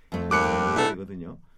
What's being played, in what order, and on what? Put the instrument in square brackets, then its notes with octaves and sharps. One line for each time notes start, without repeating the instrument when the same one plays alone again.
[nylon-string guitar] F2 A3
[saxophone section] D#2 [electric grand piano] D6 F#6 C#7
[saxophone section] G#2 D3 A3 [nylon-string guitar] E4